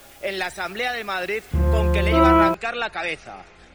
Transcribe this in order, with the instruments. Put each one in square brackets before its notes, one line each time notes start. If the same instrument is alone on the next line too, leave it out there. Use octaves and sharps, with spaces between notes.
[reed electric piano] D2 [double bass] F3
[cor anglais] E4